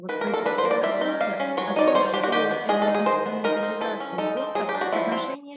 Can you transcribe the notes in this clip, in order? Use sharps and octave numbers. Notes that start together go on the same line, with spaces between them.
D#3 B4
A#4
A#3
A4
D4 B4
C5
A#3
D5
G3 E5
D#4
G3 F5
C#4
F#3 C#5
D#4 D5
C#5
G3 C5
D4 G4
F#4
D#3 G4
B3
G#3 G#4
A4
D#4
G#4
D#3 C5
B3
D#4 A#4
C4
E3 A4
C#4
D#4 A4
C4
F#3 G#4
G4
D4
F#4
F3 E4
C4